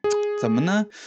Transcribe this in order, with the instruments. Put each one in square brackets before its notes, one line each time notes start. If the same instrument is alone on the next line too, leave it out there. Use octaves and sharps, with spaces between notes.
[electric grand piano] G#4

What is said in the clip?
怎么呢？